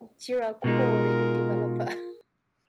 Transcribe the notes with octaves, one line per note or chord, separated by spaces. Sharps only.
B2 G#3 D#4 F4 G#4 A#4